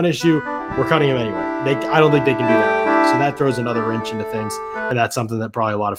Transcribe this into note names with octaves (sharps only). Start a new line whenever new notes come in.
B3 B4
D4 D5
E4 G4
E4 E5
A3
D4 G4
A3
D4 G4
A5
A3 G4 G5
D4 E4 G4 E5
A3
B4
E4 G4
D4 D5
A3 A4
G4
A3 B4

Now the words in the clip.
an issue. We're cutting him anyway. They I don't think they can do that right now. So that throws another wrench into things, and that's something that probably a lot of